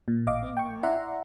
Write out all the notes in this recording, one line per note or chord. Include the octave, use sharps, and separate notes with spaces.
A#2
A1 D#5 F5 D6
G5 C#6
E4 D5 E5 F#5 A#5 C6